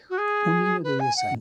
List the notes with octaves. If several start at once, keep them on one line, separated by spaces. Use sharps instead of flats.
F#4
G#4
B4
G#5
F#5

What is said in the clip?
Un niño de 10 años.